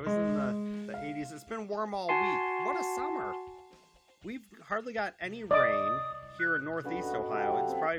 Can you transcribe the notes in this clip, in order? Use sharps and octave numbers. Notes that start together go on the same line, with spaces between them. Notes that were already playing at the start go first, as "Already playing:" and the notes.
G#3
F5
F#4 F#5 G#5 A5 C6 C7
D5 D#5 D6 D#6
F#6
D3 C#4 F#4 B4
D#5
F#4 F#5
G4 A4 F#5
F#3 F4 F#4
C4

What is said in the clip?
was in the, the 80s. It's been warm all week. What a summer. We've hardly got any rain here in Northeast Ohio. It's probably